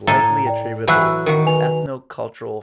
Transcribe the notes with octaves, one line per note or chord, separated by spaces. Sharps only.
A2 A4 G#5 A#5
D5 G5
E3 F#3 F#4 B5 E6 F#6
D#3 F#4 A#4
B4 G#5 F7